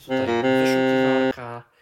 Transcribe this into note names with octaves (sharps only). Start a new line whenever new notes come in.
C3
A#2
C3